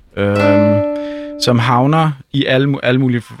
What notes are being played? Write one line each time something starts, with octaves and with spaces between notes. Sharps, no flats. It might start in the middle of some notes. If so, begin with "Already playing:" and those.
D4 E5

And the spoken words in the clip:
øh, som havner i alle, alle mulige